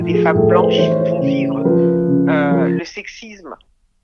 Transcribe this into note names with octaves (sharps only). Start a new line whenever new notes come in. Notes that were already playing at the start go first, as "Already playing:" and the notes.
Already playing: A2 F3
G#4
A2 A4
C5
B4
E3 C5
C#5
C5
C#3
A#4
F3 B4
C#3
F3 A#4